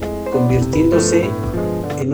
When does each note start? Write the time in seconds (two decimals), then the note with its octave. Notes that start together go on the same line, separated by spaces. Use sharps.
0.02 G#3
0.32 B3 D4
0.62 C3
0.92 F3 A3
1.23 A2
1.53 F3 G#3
1.84 D3